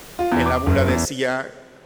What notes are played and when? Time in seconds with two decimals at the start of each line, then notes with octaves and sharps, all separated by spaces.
0.19 F4
0.32 E2
0.46 D6
0.66 F#1
0.89 E2